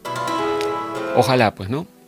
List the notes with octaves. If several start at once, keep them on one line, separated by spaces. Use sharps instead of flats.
B2 E4
F4
E4
G#3 B3
A2
F3 A3 C4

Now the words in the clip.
Ojalá, pues, ¿no?